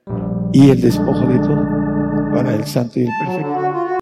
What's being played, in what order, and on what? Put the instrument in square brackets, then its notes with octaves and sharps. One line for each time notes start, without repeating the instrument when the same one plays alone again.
[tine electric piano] A#1 G3
[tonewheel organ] D3 G#3 D4
[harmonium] A5
F#3
D3
F#4
F4
F#4